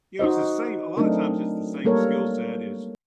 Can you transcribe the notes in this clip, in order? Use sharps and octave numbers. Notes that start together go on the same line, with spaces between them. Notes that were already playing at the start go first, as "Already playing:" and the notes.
D#4 F#4 C5 D#5
F#3 A3 C4 D4 D#4 A#4
G3 A#3 A4 A#4 C#5